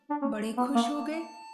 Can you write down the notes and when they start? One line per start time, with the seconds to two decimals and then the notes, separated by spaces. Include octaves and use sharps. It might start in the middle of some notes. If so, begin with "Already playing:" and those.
0.10 D4
0.22 C#4
0.57 B3
0.75 A#3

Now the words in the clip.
बड़े खुश हो गए